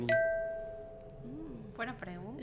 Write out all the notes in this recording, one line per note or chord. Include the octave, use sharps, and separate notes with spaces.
E5 G6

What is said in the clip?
niño? Buena pregunta.